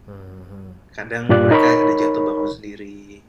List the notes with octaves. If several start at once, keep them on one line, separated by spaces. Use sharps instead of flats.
G2 A#2 F4 G4 D5 F#6
D#4 A#4 C#5 B5 C#6